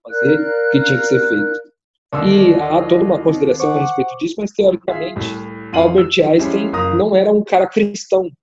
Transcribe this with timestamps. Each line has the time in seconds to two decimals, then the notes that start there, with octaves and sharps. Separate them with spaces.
0.10 A#4 D5 F5 F#6
2.13 D#2 D3 D5 D#5 E6
3.29 C4
3.60 C5 F#5 C#6 D6
4.88 F4 G#4 E5
5.16 C2 A2
5.73 F2 F4 D#7 F#7
5.98 E6
6.39 F3 G3 G#3 C#4 E4
6.73 F#1 A#3 F4 A#5 D#6 A#6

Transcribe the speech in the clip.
fazer o que tinha que ser feito. E há toda uma consideração a respeito disso, mas teoricamente Albert Einstein não era um cara cristão,